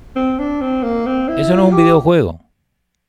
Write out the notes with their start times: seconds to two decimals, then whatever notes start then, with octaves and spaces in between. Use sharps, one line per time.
0.16 C4
0.39 D4
0.61 C4
0.83 A#3
1.07 C4
1.28 E4
1.51 F4
1.73 G4